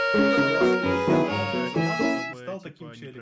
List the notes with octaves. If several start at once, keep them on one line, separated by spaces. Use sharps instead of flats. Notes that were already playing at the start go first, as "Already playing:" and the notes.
Already playing: A#4 C#5
G#3 C#4
C#3
F#3 B3 F#4
F#2 G#4 B4
D#3 F#3 B3 E4
G#2 A#4 C#5
F#3 B3
E3 E5 G#5
A#3 C#4 E4